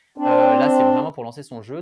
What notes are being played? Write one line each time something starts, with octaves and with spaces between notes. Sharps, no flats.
C4 D4